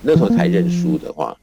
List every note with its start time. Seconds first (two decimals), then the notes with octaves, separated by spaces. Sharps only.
0.15 E3
0.23 G3
0.30 A#3
0.37 F3